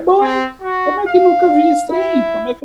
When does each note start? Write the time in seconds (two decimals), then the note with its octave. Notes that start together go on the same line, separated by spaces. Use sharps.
0.21 C4
0.62 F#4
1.07 F5
1.90 E4